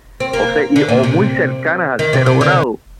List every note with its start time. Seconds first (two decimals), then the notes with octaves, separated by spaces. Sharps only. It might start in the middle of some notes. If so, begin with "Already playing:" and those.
0.20 C4
0.33 A#3
0.76 D3
0.89 A#2
1.04 C3
1.99 D#3
2.13 C3
2.26 C3
2.41 D3